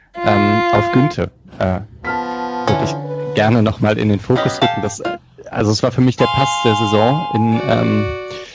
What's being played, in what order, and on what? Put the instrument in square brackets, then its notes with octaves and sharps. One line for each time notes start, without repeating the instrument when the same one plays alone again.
[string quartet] F4
[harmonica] F3 [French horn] B3 [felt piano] A5 F6 B6
[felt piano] D3 [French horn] E3 [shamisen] C#4
[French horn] B4
[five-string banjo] F#3 B3 C#4 G4 D#5
G4 A4 F5 G#5 A5
F4
[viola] F5 C6 [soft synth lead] G#5
[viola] F#4 D5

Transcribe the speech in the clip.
ähm, auf Günther äh, würde ich gerne nochmal in den Fokus rücken. Das, also es war für mich der Pass der Saison in, ähm,